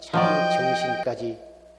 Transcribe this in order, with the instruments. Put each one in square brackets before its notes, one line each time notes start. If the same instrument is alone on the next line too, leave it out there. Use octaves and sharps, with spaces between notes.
[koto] F3 F#3 D5 [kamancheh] D#5 G5